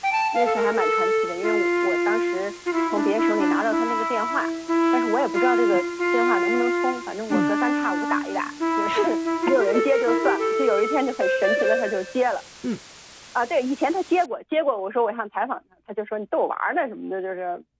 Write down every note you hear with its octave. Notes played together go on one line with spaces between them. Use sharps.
G5
A5
F5
A4
A#4
A4
F4
F4
E4
D4
E4
D4
E4
E4
F4
F4
D4
E4
E4
F4
G4
A#4
A4
A#4
E4
G4
A4
C5
D5
D5
C5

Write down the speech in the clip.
那次还蛮传奇的，因为我我当时从别人手里拿到他那个电话，但是我也不知道这个电话能不能通，反正我嗯隔三差五打一打， 就是没有人接就算了。就有一天就很神奇的，他就接了。嗯，啊，对，以前他接过，接过，我说我想采访他，他就说你逗我玩呢什么的，就是